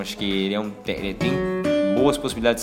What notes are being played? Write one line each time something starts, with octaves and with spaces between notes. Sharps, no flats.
F#3
D4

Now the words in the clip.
acho que ele, é um, ele tem boas possibilidades